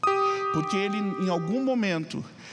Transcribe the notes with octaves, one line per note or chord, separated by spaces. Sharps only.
G4 D#6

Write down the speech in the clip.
Porque ele, em algum momento,